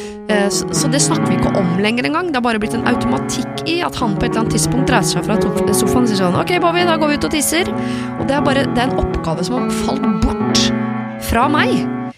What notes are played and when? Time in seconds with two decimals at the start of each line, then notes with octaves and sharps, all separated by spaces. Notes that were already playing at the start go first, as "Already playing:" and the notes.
Already playing: G#3
0.29 F#3
0.52 E3
0.71 E3
0.76 D#3
0.99 C#3
1.12 A2
1.22 B2
2.62 C#3
2.72 B2
2.83 A2
2.93 B2
3.03 B2
3.08 C#3
3.55 C#3
4.01 D#3
4.16 F#3
4.31 D#3
4.46 D#3
4.63 E3
4.78 F#3
4.93 E3
5.17 E3
5.34 F#3
5.40 G#3
5.56 F#3
5.71 B2
5.86 C#3
6.33 E3
6.56 E3
6.79 A2
7.58 A2
7.71 B2
8.18 E3
8.37 B2
8.41 C#3
8.64 E3
8.87 F#3
9.11 E3
9.34 F#3
9.57 A3
9.79 G#3
10.03 A3
10.27 G#3
10.40 B2
10.49 A2
11.42 B2
11.58 B2
11.73 C#3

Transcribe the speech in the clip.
Uh, så, så det snakker vi ikke om lenger engang. Det har bare blitt en automatikk i at han på et eller annet tidspunkt reiser seg fra sofaen og sier sånn Ok, Bobby, da går vi ut og tisser. Og det er bare det er en oppgave som har falt bort fra meg.